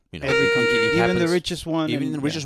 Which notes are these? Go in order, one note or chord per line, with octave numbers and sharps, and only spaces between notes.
A#4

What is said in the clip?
You know, Every it- it- country, it even the richest one, even and- the richest